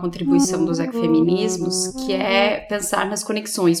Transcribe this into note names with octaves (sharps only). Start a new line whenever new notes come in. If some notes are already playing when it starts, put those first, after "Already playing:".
C#4
F#3
C4
C#4
C4
A#3
F#3
F#3
C4
A#3